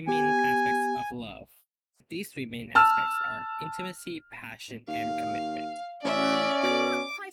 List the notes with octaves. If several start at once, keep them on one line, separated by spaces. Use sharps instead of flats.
B3 G4 G#5
A5 E6 F6
D#2 F5
A1 C#4 D5 E5
B2 D6